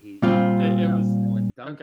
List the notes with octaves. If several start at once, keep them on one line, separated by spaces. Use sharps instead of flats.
A#2 G3 C4 F4